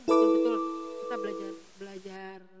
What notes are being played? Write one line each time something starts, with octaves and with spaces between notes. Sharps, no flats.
E4 A4 B4 D6